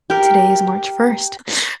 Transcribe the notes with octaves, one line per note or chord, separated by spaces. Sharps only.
G4 A#4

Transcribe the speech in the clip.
today is March 1st.